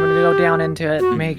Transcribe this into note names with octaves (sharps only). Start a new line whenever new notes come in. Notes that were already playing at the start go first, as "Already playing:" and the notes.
Already playing: G4
F#4